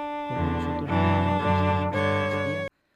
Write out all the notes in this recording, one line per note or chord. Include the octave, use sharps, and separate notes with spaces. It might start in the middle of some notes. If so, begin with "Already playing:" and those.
Already playing: D4
E2 D3
F#2 E3 D4
F#2 D3
G2 D3 C#5